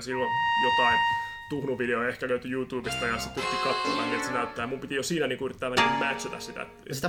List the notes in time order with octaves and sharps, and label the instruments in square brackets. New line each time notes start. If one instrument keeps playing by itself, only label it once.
[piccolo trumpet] A#5
[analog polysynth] C2 [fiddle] F5 F6
[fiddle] F#4 C5 [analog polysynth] G#4 E6
[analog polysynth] C#4 D4 A4
[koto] A#3 G#4 A#4 D5 A5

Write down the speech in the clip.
silloin jotain tuhnuvideo ehkä löytyi YouTubesta ja sitten yritti katsoa vähän miltä se näyttää. Mun piti jo siinä niinku yrittää vähän niinku matchata sitä. Sitä